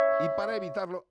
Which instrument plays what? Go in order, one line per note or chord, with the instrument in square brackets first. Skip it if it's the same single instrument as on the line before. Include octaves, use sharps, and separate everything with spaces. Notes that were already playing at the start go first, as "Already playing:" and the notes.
Already playing: [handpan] C#5 E5